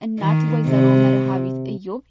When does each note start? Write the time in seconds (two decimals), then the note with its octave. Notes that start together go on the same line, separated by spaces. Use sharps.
0.20 D#3
0.66 C3